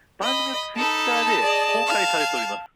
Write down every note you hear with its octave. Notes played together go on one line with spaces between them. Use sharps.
D#5 B5
D#4 A4 A5 B5
G#4 D5 D#5
F5 G#6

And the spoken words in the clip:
番組のツイッターで公開されております。